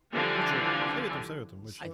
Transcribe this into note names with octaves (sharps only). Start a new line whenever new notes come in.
D3 E3 F3 G3 D4 G#5